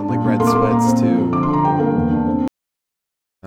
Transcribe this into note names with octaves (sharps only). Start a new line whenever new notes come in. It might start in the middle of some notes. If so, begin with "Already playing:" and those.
Already playing: D4
A#2
A#2
A#3 C6
D6
A#3 C6
A#2 A#5
C4
F3
F3
D3 D6
C6
D3
A#5
G2 G5
A#3
E2
D4
C4